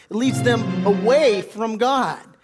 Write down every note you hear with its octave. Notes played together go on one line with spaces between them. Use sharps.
A2 C3 F5
F3 F#3 C5
D#5 G#5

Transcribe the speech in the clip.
It leads them away from God